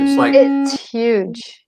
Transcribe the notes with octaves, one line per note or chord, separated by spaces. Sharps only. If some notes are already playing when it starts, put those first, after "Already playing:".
Already playing: C#4